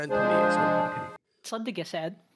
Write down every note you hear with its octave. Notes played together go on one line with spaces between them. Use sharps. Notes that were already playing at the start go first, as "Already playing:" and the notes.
F3 G#3 D4 G#4 C5